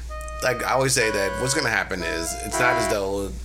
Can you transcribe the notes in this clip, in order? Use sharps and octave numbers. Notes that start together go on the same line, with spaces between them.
D#5
B4 C#5 F#6 G6
E4
F5
E4 F#4 F5 G5 B5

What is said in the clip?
like I always say that what's going to happen is it's not as though